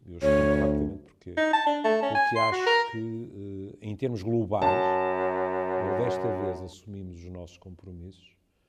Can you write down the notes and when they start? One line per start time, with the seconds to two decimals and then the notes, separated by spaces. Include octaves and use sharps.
0.22 D2 C#5
1.37 D#4
1.53 A5
1.66 D4
1.84 A3
2.02 C#4
2.15 G#5
2.36 C6
2.52 F#4
2.66 A#4
4.62 F#2 A5